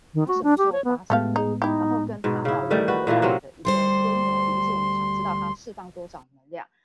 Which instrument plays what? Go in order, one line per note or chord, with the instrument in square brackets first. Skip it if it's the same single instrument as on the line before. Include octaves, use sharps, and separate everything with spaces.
[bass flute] D#3
F#4
D4
G4
C#5
B3
[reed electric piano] A2 G#3 B3 [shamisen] A3 G4 F5
[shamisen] D#4 [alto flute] G#4
[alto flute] D#4 [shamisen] E4 G4
[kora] G#2 B2
C#3 E4
D#3 E3 G3 A3
F#4 B4
A#2 E3 A3 A#3
C3 F#3 C4 C#4
[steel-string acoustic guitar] D2 G3 C5 [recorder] C6